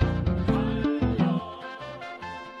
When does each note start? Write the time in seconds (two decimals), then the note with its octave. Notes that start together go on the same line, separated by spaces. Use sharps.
0.01 A#1 F2 A#2 D3
0.26 C#2 F#2 F3
0.48 A#1 D3 A3 C4
0.84 D4
1.02 C2 A2 B3
1.18 E3 F#3 B3